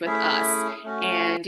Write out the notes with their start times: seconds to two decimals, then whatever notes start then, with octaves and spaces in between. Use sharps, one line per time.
0.05 A3 C#4 E4 G#4 E5
0.84 A3 C#4 F#4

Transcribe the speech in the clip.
with us. And